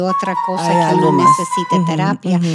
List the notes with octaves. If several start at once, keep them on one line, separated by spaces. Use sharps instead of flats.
C#6
B5
A#5
G#5
A#5
A5
A#5
B5
C6
B5